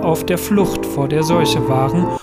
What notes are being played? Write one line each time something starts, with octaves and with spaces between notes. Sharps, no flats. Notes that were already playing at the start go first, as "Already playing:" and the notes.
Already playing: F2 C3 D#3 A3 D#5
A1 A2 G3
A#5
A#1 A2 A3 A5
A#5
A#5
C3 F3 A3 A5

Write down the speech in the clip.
auf der Flucht vor der Seuche waren